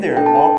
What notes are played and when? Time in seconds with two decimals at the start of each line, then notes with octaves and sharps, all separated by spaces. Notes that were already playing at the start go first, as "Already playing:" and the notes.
0.17 D4 A4 G5
0.26 A5
0.35 G5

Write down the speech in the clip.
there and walk